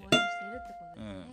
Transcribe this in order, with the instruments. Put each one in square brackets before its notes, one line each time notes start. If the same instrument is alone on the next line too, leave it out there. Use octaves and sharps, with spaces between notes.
[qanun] F5